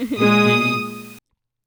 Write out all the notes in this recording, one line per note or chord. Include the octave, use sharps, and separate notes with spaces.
A#2 G#3 D#6